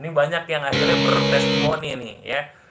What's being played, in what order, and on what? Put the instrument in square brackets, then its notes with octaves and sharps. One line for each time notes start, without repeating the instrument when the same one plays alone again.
[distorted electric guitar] C#2 [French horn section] C#4 A#4 B4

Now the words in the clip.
Ini banyak yang akhirnya bertestimoni nih ya.